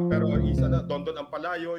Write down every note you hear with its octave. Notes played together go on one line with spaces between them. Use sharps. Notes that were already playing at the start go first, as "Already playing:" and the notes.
Already playing: F3
A2
C#2
C3